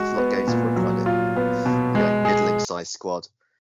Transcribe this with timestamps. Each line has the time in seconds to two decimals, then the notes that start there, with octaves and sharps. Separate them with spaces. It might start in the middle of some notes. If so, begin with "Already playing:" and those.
Already playing: G#3 F#4
0.18 B3
0.48 A#2
0.76 F#3
1.06 F4
1.36 B3
1.66 B2
1.95 G#3
2.25 G#4